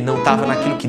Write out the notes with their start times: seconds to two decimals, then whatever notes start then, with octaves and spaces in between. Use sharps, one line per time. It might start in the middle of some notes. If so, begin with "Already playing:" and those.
0.09 A4
0.15 G#3 B4
0.29 A3
0.43 B3 C#4
0.53 D#4
0.58 C#4
0.63 E4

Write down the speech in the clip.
não estava naquilo que